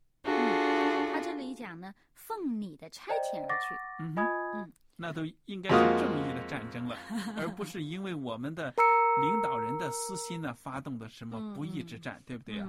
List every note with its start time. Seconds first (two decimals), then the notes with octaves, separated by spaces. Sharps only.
0.25 D4 F4 F#4 G#4 A4
3.09 C5 D5 D#5 G5 A#5
3.49 F#5 C#6 D6 A6 A#6
4.17 F4 D#5 G#5 B5 D#6 G#6
5.69 F2 G#3 A#3 F4 F#4 D#6
8.78 A#4 A#5 E6 C#7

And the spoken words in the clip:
嗯，他这里讲呢，奉你的差遣而去。嗯哼，嗯，那都应该是正义的战争了，而不是因为我们的领导人的私心呢发动的什么不义之战，对不对啊？